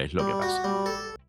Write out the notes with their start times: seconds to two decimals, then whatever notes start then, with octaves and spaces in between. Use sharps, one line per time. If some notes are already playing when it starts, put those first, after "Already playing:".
0.19 G3
0.42 F#4
0.64 G3
0.86 A4